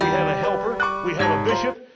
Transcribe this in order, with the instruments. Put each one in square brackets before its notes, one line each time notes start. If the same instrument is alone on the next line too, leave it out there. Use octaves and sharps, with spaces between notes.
[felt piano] E2 D#3 [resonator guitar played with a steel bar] G3 [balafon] D5
[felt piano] B4 B5
C#6 D6 F#6
[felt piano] G#2 G#6 [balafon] G4 C#5 A5
[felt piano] F4 C5 [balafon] A#5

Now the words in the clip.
We have a helper. We have a bishop.